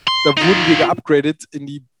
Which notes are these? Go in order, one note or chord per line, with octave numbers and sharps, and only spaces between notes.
C6
D#4 F4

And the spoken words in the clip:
Da wurden wir geupgradet in die,